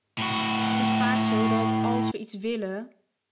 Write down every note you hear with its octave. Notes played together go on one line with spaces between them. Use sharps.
A2 F#4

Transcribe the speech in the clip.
Het is vaak zo dat als we iets willen,